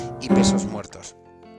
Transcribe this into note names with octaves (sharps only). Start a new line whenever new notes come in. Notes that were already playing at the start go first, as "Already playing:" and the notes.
Already playing: C2 A#2
F3 G3 G#3 C#4 F4